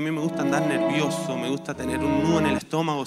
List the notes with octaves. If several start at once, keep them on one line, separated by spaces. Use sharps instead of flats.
D#3 F#3 C#4 E4
E2 D#3 G#3 D#4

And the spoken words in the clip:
mí me gusta andar nervioso, me gusta tener un nudo en el estómago